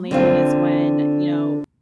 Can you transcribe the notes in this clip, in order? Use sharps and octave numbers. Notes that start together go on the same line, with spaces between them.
D3 C4 F4